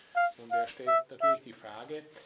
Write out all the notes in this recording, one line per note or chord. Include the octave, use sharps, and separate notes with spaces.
F5
F5
E5
E5